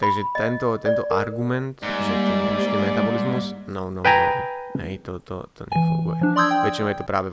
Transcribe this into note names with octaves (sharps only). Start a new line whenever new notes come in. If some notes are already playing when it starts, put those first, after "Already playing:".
B5
D#5
D5
A#4
G#2 G3 A#3 D5
B4 G5 G#5 A#5
E3 G#5
F3 D4
D5 C6 D#6 E6 G6 G#6
G5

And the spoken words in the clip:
takže tento, tento argument, že to boostne metabolizmus, no, no, no. Hej, to, to, to nefunguje. Väčšinou je to práve